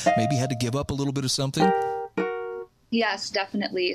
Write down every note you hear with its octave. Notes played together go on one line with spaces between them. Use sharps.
D#5 F5
G4 A#4
F#4 A#4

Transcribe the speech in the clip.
maybe had to give up a little bit of something? Yes, definitely.